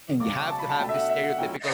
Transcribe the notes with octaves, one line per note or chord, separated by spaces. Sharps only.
C#2 B2 F#3 D6
C#6
A5
B5
A5
B2 A3 D4 G5
E5
F#5
E5
F#5
B2 F#3 C#4 E4 G5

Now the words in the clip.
you have to have this stereotypical